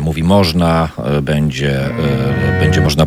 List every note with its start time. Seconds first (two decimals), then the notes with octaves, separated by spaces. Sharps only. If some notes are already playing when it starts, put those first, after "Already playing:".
1.80 A#2
2.29 F#2 F#4 A#4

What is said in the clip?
Mówi można, y, będzie, y, będzie można